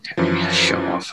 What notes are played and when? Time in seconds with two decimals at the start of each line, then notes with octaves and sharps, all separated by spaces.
0.17 F#2 E3 F3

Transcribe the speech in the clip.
Show off.